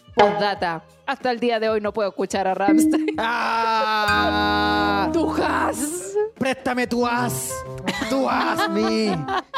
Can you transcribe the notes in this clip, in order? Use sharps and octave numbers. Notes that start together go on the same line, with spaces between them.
G#3
D#4
E2 F3 G#3 B3 D#4 D#6 G6 D#7
B3
C3
C5
C3
F#3
A3
C4
E4
C4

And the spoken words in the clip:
Postdata. Hasta el día de hoy no puedo escuchar a Ramstein. ¡Ah! ¡Tujas! Préstame tu as. Tu as, mi.